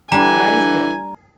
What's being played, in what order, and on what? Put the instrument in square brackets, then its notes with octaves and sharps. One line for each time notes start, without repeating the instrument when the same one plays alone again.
[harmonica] D3 E3 [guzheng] G3 D4 [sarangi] G#5 [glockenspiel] A#5